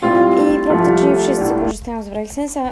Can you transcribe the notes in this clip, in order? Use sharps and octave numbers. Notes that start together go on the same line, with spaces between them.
A2 G3 C4 F4
C2 C3 F3 A3 F4
A2 A3 D4